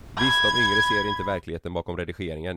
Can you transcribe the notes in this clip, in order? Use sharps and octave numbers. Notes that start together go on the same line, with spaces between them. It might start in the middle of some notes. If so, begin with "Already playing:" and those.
B5 G#6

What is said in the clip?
Visst, de yngre ser inte verkligheten bakom redigeringen.